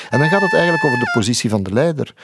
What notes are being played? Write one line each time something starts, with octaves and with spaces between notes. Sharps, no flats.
A5
F5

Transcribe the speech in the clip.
En dan gaat het eigenlijk over de positie van de leider.